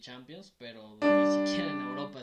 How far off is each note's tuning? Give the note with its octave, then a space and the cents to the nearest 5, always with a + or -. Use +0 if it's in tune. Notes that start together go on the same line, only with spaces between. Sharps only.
G3 +0 D4 +0